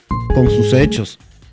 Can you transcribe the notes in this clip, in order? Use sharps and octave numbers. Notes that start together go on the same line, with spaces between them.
A#1 C6
E2 E3 G#4
G#2
G3 A3